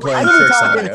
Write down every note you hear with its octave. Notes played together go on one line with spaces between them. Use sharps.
F6 F#6 C#7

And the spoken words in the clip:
playing could be tricks on talking you.